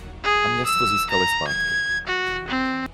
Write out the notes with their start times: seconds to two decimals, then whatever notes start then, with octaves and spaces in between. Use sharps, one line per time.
0.23 G#4
0.66 E6
1.10 A#5
1.47 G#6
2.07 F#4
2.48 C4